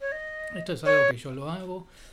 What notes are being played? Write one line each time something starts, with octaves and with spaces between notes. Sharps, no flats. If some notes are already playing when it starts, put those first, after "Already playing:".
C#5
D#5
C#5